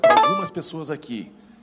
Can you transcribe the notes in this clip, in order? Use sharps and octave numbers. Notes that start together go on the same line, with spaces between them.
E5
G#4
A4
D5